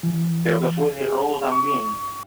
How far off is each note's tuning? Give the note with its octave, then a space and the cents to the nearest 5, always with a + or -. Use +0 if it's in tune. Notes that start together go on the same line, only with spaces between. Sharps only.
E3 +20
G#4 -15
C#6 +30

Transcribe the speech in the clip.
creo que fue de robo también,